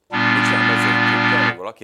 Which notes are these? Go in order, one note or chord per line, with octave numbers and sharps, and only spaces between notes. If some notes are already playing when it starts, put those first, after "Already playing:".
A#2 G3 B3 D4 F4